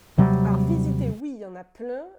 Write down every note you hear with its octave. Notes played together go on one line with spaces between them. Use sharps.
D#2 C3 F#3 G3